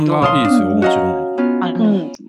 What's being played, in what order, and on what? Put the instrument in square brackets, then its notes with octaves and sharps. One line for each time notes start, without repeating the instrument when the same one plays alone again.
[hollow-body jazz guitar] B1 A5 C6 [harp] C#5 F5 D#6
[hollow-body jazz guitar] D4
[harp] C#4 F5 A#5 [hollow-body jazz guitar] F#4 D#5 F#5
[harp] B3 C#4 F4